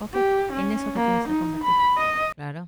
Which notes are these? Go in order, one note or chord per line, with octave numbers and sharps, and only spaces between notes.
G4
C#4
A#3
D#4
B5
D#5